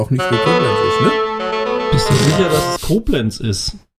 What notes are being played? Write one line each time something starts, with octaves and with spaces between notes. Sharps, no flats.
F#3
A3
B3
A3
A3
F#3
A3
B3
A3
G#3
F3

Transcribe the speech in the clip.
auch nicht, wo Koblenz ist, ne? Bist du sicher, dass es Koblenz ist?